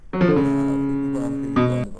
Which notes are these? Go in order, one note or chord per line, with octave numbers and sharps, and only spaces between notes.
F#3
F3
D3
C#3
B2